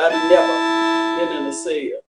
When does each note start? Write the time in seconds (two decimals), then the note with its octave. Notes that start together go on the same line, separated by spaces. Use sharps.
0.10 E4 A5